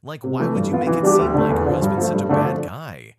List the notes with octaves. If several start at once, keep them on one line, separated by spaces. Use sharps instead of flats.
C3
E3 A3
G2
E3 B3 F4
E3
G3 D4 G4
D2
D3 A3
E2
D3 F3
G2
F3 A3
G2
D3 A3 D4 A4
F3